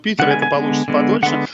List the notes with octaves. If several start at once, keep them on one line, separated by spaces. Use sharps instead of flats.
D3 G#3 B3 F#5
G#5
G#5
D3 G#3 B3
D3 G#3 B3
D3 G#3 B3 F#5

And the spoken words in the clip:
Питера, это получится подольше.